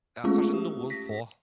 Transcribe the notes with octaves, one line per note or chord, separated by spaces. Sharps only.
G#3 A3 C#4 F4 G#4
G4
A#6 B6